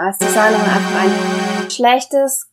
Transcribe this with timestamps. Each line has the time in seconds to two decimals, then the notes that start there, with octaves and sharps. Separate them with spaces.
0.21 F#3 G#3 F#4 G5 G6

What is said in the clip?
als Designerin einfach ein schlechtes